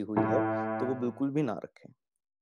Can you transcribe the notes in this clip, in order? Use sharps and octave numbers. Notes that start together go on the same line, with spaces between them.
A2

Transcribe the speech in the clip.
हुई है तो वो बिल्कुल भी ना रखें।